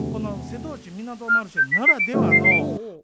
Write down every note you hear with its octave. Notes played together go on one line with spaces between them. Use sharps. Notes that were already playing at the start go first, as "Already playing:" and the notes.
Already playing: E1 D2 C3
F6
G6
B6
C7
D7
G2 D3 F3 A3
C7
C7
D7